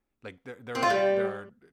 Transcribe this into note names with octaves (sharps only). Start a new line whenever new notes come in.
C4
F4
G3